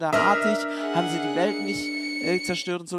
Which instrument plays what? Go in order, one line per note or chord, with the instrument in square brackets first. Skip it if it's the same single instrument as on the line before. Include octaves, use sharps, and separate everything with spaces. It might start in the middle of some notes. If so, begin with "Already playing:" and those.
[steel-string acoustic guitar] D4 A#4 D#5 [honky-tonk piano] E5 F6
[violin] G#4 F#5
C#7